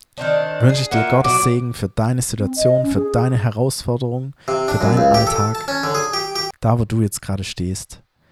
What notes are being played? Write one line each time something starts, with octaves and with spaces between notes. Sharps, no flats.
D#3 C4 D4
G#4
A#3 F4 E5 F#5
B2 F#3 F#4 D6
C4
D#5
C#4
G#4
C3
D4
F#2
C#2
G4
A4
A5
C#4
D3
G#4
G4
G4